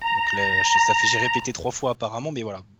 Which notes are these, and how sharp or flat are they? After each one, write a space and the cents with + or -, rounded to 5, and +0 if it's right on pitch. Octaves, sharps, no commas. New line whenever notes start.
A#5 -10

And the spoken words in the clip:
Donc là, ça fait j'ai répété trois fois apparemment, mais voilà.